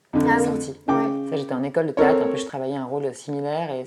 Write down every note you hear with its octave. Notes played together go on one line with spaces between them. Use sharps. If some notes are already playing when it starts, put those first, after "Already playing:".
F2 D3
C#3 G5 D6
C4 A4 A#4 C#5